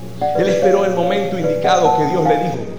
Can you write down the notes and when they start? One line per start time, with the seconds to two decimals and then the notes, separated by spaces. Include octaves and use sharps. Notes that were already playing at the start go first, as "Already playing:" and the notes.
0.21 D5 F#5
0.35 B4 D5
0.48 B4 D5
0.62 C#5 F5
1.03 C#5 F5
1.44 B4 D5
1.64 D5 F#5
1.85 F#5 A5
2.25 F5 G#5